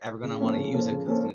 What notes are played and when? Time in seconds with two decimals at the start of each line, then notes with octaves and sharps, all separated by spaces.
0.23 C#3
0.40 F3 A#3 C#4 A4
0.56 C#3
0.73 F3 A#3 C#4 A4
0.90 C#3
1.07 F3 A#3 C#4 A4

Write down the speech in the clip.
ever going to want to use it because it's going